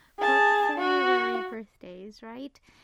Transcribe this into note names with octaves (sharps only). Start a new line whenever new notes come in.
G#4 A5
F#4